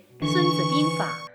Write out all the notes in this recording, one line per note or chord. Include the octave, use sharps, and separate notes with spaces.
D3 E3 C#6